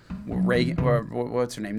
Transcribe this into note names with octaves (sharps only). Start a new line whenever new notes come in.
G#3
F#3
E3
C#3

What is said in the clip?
Reagan, or what's her name?